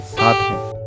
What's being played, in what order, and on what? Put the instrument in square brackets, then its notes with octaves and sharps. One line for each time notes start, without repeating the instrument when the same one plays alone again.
[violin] G4